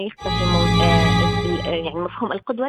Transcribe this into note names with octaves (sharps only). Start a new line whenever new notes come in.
A1 G2 F3 G#4 D6 B6